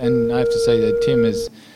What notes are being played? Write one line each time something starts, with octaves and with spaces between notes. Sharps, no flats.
A#4